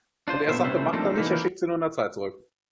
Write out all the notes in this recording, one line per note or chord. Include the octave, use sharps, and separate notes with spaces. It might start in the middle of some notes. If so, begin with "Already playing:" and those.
D4 F4 C5
A#2 D3 B3 C5 E5
C3 G3 C4 C#4 B4 C5
A3
F3 A3 A#3 C4 D4 D#4
E3 A#3 D#4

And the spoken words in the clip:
Und er sagte, macht er nicht, er schickt sie nur in der Zeit zurück.